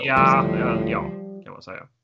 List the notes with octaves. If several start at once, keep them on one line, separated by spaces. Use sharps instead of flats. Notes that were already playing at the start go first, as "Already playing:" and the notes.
D2 A2 D3 F3 G3